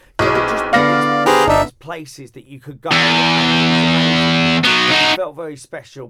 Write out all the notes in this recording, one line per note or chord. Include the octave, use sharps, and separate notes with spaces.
B1 E4 G#4
C4
D3 B3 D5 F5 F#5 A#6
G4 G#4 B4 C5 A#5
G1 D4 D#4 E5
E2
F#3 B3
D#4 F#4